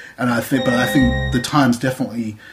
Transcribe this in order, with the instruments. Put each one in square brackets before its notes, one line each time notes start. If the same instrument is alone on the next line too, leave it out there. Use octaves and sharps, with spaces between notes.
[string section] C#2 A#6 [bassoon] C4
[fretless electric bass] C2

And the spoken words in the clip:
And I think, but I think the time's definitely,